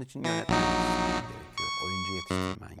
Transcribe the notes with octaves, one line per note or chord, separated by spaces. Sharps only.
E3 A#6
A#1 F#3 D#4
C#6
F#2